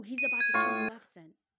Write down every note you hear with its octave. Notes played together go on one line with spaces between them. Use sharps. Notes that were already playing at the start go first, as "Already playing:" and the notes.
D#7
G#6
A2 F4 C#6